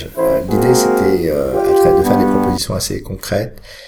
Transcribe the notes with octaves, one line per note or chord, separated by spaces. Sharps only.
A1 E4 C5
G#3 A#3 C4 F#4 G#4 A#4
F4 G4
G2 B3